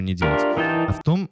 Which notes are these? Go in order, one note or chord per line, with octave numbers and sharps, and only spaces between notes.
A3 D4 F4 G4 A#4
E3 D#4 G5 A5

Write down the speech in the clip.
мне делать. А в том,